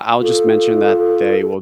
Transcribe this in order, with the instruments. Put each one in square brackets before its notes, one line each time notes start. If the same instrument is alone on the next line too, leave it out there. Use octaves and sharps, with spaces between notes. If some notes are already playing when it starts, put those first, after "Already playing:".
[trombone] F4 [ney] A4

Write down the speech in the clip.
I'll just mention that they will